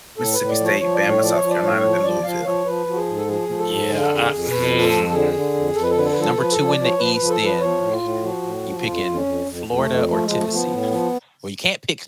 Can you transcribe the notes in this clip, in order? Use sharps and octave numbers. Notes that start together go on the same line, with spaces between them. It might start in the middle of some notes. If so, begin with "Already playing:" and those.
A2 A4
B4
A2
D5
F3 C#5
F3 C#5
D5
A2
C#5
F3 D5
C#5
F3
D5
A2 C#5
F3
F3 D5
F3 F5
F3 C#5
F3 B4
F3 F#4
G#4
G#2
A4
F3 G#4
F3
A4
G#2
D3 G#4
A4
F2 G#4
F2
F2 B4
F3
A4
F2
A4
D3 G#4
D3
F2
F2 A4
B4
A4
D3 B4
A4
B4
F3 A4
F3 B4
A4
F3
D5
F3
C#5
F3 B4
F3 B4
A4
F3
B4
F3 C#5
A2
F4
A2
F3 F#4
A2
F3
F#4
F2 F4
F2
C#4
F2
F2
F2
A3
F2
F3 A3
F3 G#3
A3
F3
B3
A2
F3